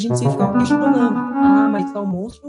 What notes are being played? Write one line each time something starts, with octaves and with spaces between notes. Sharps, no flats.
B2
C#3
G3
B3
D4
C#4
B3
B3
C#4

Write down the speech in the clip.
gente sempre ficava questionando: ah, mas tal monstro